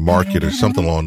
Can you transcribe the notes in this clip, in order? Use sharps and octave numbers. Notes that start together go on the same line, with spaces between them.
G3
F#3
G3
G3
C#4
B3
C#4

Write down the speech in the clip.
market or something along